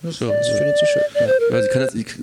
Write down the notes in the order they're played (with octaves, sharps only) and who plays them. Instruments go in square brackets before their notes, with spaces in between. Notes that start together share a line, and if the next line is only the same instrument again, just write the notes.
[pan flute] D5
D5
C5
A#4
C5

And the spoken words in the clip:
Das, ja, das findet sie schön. Ja. ja. sie kann das, sie